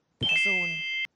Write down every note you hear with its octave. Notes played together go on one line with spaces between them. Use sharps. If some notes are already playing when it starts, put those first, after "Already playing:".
G7
E7
C7